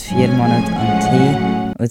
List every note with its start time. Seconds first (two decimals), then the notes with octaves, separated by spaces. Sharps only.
0.09 G#2 F#3 C#4 G#5
0.43 A2 F3 G#3 C#4 G#5
0.78 A2 F3 G#3 C#4 F#5
1.13 A2 F#3 C#4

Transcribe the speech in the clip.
vier Monate an T. Und